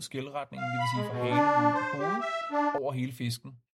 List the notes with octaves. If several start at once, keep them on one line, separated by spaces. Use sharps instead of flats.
F5
B5
G#3
B2
D4
C5
G4
E5
D4